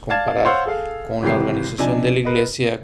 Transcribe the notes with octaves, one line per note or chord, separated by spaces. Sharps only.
D5 F5 A5 G#6 A6 E7
C5 C#5 F5 F#5 C6 E6
G#4 A4 F5
G#1 C3 E3 G4 C7
C3 F3 D4 D#4 G#5
A#4 B4 D#5